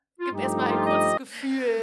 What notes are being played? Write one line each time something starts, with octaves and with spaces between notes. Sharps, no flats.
F4
G2 F3 A3 D#4 G4
F4
D#5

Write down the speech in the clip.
Gib erstmal ein kurzes Gefühl